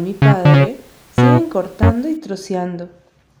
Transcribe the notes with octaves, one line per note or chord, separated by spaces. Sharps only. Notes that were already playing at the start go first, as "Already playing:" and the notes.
C#3
D3
C#3
B2
F#2